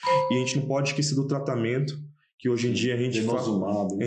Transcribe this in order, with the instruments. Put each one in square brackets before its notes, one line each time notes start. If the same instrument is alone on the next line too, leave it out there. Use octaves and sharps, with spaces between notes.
[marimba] C5 A#5 B5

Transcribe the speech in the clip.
E a gente não pode esquecer do tratamento, que hoje em dia a gente faz Denosumab, a né?